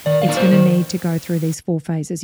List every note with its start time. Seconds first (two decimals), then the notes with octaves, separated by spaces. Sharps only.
0.06 D#3 D5
0.22 F5
0.29 A#3 D#4 A#4 D5
0.37 C5
0.53 D#3